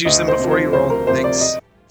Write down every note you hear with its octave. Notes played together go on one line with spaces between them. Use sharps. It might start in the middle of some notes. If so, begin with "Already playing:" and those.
D2 D#5
C5
C3 F3
C5
D2 C5
A#4
C3 F3 C5
D5
D#5